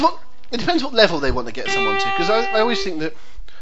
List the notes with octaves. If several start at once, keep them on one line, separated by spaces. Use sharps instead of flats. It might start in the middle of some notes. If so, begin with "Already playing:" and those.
G4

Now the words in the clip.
what it depends what level they want to get someone to. Because I, I always think that,